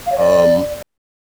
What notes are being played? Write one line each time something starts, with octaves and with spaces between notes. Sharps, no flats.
F5
C#5
D5